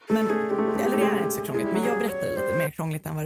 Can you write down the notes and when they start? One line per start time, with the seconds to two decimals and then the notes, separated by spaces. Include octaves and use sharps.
0.09 A3 A4
0.30 A3 G#4
0.50 G#3 G4
0.59 A3
0.68 G#3
0.76 A3
0.85 G#3
0.94 A3
1.01 G#3
1.54 G#3 E4 F4
1.64 G3
1.74 F#3
1.82 G3 G#4
2.09 C#5
2.36 G3 C5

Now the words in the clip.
Men, eller det är inte så krångligt, men jag berättar det lite mer krångligt än vad